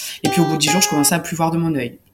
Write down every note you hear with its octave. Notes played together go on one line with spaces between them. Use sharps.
G4
G#4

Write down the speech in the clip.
et puis au bout de 10 jours, je commençais à plus voir de mon œil.